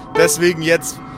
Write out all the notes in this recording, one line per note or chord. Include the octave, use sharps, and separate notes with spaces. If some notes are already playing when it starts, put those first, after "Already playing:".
A4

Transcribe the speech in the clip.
deswegen jetzt,